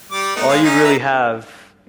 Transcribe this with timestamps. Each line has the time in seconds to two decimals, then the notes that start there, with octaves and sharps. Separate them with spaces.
0.11 G3 D6
0.36 A3 B3 D#4
0.48 G#3 F5
0.64 C#4 D#4
0.84 B4 E5 A#5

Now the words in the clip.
all you really have